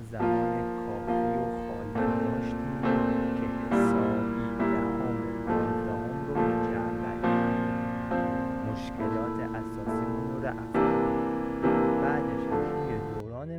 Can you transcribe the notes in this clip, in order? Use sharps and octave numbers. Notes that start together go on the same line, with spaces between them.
F3 A#3 F4
F3 A#3 F4
A#2 A3 C4
A#2 A3 C4
A#2 G3 A#3 E4
A#2 G3 A#3 E4
A#2 F3 A3
A#2 F3 A3
A#2 F3 C4
A#2 F3 C4
A#2 A3 E4
A#2 A3 E4
C3 E3 A#3 D4
C3 E3 A#3 D4
D3 F3 A3